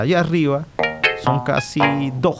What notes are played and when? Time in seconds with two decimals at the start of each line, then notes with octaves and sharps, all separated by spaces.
0.79 D#2 A#4
1.04 F#4 G#4 A4 C5 D#5
1.27 B2
1.57 G#5
1.80 G2 A#2 G#4 A#4